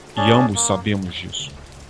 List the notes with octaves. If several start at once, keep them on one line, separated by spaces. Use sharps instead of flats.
C#4 D4 G#4 A5
A#3